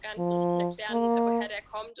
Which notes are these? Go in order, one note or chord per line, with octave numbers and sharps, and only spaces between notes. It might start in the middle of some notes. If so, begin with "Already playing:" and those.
F3
A#3